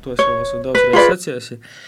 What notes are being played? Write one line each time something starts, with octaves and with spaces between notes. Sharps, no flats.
C#5
B4
F4 G#4 B4 D5